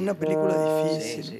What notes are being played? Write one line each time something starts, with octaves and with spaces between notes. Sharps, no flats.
D#3